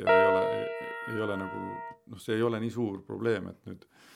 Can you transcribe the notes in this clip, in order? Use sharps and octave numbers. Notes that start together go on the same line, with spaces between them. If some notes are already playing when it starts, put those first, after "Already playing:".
A#4 E5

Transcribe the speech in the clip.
ja ei ole, ei ole nagu noh, see ei ole nii suur probleem, et nüüd